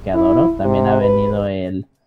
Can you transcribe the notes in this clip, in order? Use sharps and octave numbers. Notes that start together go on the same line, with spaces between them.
E4
C3
B4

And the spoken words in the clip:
que adoro, también ha venido el,